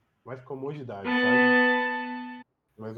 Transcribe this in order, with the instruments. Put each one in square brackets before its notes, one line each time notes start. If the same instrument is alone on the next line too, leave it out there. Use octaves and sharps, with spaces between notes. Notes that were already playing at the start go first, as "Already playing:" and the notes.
[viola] B3 A5